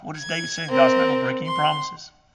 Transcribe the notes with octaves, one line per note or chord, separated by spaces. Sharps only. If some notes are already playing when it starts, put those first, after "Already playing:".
G#6
C4 A#4
C6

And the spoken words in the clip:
What is David saying? God's not going to break any promises.